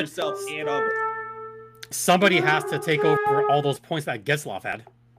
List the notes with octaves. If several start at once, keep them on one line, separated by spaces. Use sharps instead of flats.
G4
A4
E4
F4
F#4
G4
G#4
G#4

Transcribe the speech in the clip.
yourself and others. Somebody has to take over all those points that Getzlaf had.